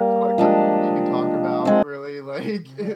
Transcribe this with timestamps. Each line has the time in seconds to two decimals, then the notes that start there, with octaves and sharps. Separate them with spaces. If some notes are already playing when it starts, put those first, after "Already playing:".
Already playing: G3 A#3
0.38 F3 G#3 D4 G4
1.65 G#3 C4